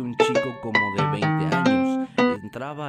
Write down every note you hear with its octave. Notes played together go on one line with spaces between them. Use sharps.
A4
C#5
B5
D3
D#3
F3
C4
B3